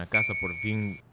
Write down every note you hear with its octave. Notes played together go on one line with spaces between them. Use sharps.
C#7 D7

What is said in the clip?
a casa, por fin